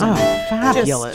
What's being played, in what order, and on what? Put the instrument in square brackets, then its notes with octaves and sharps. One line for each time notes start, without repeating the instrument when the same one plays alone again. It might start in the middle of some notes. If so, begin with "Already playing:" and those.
[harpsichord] G2 E3 A3 E4 G4 [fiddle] E5
[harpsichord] A2 A3 C4